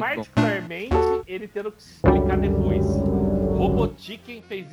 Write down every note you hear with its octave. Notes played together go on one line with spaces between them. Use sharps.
A#2 A3 D4
D#2 F#4 A4
G#1 C#2 F#2 D3 F#3 G3